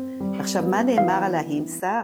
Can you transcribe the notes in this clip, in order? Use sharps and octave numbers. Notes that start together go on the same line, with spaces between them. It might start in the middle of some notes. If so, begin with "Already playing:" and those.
Already playing: C4
G3
B3
E3 F5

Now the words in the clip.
עכשיו, מה נאמר על ההימסה?